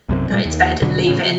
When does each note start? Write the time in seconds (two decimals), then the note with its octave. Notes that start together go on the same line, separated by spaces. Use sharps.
0.09 B1 F#2 C3
0.30 A#2 G3 G#3
0.45 D#2
0.82 E1 B2 D3 F#3
1.07 A2 C#3 E3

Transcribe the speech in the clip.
put it to bed and leave it mm-hmm.